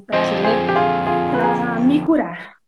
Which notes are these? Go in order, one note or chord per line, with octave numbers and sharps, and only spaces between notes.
D3 F3 C4 C5 D#5
G#4 C5
G4
F4 G#4
F4 G#4
B4
G#4